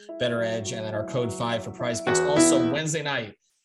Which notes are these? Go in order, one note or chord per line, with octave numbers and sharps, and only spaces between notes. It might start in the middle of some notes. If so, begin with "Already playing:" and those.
Already playing: G#3
E4
F#3
F#3
E4
F#3
E5
E4
E2 F#4
B3 E4